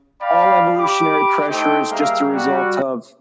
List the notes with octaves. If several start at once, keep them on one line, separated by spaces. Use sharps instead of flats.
D5 F5 G5 B5
G4 B5 D6
A3 D#4 A4 C5 D#5 G5
G3 A#3 G#4 E5 F5 A#5
G3 F#4